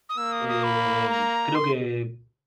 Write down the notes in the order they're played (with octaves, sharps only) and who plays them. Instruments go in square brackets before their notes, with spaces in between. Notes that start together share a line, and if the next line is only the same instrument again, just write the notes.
[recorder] D#6
[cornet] A#3 [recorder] E6
[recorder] D#6
D#6
B5
A#5
C6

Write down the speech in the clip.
Eh, creo que